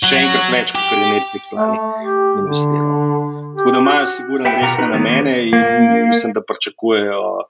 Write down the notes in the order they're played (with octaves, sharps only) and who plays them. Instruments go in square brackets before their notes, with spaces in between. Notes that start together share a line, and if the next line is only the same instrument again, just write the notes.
[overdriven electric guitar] F#3 F#4
G4
[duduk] A3
G4
D3
G4
F#4
[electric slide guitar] G4 B4 E5 F#5 G5
B2 F4 G4 A#4 F#5 A#5
D#4 F#4 A#4 B4
D#3 F#3 A#3 B3 D#4
D3 D#3 A#3 B4
A#3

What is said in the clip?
Še enkrat več, kot je Netflix lani investiral. Tako da imajo sigurno resne namene in mislim, da pričakujejo